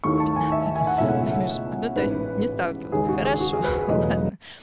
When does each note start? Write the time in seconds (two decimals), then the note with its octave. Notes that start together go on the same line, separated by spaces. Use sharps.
0.04 D#2 D#3 A3 E4 C#6
0.20 A5
0.36 G#5
0.52 E5
0.76 G#5
0.87 F#5
0.98 C#2 B2 A3 C#4 E4 E5
1.08 F#5
1.96 A1 G#2 E3 B4
2.92 D#2 C#3 G#3 G#4
3.09 F#4
3.25 G#4
3.41 F#4
3.53 G#4
3.64 B4
3.77 G#4
3.88 E1 E2 C#3 F#3 A3 D#5